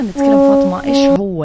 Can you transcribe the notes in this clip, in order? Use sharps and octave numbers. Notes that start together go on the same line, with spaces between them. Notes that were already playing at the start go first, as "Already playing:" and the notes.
C#4
C#4